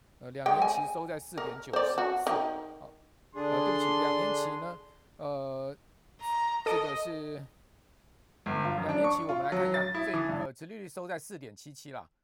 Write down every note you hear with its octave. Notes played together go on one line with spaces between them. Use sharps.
G#3 G5
G#5
A#4
C5 D5
F#4
D#3
D3 D4 G#4 C6
A#5
A4 D#5 D6
G1
F4
F#2
D4
C#6
F4
F#3
A6
E4
E3
G2